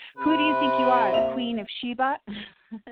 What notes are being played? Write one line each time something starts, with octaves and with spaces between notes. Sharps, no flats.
C3 B4
A#3 E5 F7